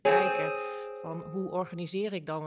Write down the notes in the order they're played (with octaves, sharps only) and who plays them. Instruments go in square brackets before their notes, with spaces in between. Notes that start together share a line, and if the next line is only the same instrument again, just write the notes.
[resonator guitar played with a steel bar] C4 G#4 [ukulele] C#5